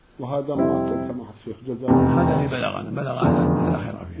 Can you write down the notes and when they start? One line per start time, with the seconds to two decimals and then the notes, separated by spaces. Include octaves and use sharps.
0.55 F2 C3 G3 C4 E4
1.88 F1 E2 C3
3.22 F1 E2 D3 F3